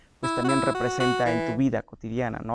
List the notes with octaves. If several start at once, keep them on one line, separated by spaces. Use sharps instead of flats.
E4
F#4
E4
F#4
F#4
E3